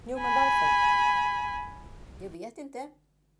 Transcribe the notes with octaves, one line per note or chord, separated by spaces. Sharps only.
G#5 B5